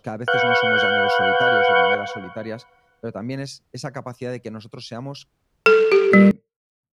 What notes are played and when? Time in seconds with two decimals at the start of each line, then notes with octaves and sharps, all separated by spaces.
0.28 B4 F5 F#5 C#6 F#6 G6
5.66 A4
5.92 G4
6.13 G3